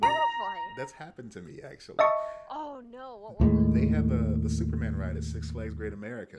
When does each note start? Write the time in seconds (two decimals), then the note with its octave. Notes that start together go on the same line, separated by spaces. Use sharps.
0.03 A#5
1.99 D#5 E5 A5 C#6
3.40 D#2 A2 G#3